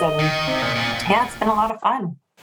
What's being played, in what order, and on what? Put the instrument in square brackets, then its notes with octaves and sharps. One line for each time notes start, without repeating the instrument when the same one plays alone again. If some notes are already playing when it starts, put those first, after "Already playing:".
Already playing: [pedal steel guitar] D#5
[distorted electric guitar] D#3
C3
A#2
A#2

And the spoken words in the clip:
And yeah, it's been a lot of fun.